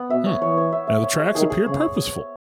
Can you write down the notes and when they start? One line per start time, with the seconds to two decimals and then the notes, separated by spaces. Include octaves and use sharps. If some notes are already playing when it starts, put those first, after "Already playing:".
Already playing: B3
0.09 B2 E5
0.26 C#5
0.41 E3 C#5
0.57 C#5
0.72 E5
0.87 E5
1.03 C#5
1.19 G#4
1.35 D#3 G#4
1.50 G#4
1.66 C#3 C#5
1.82 C#5